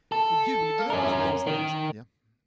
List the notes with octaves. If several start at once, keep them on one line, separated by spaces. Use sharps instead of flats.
A4
C#4 A#4
D#3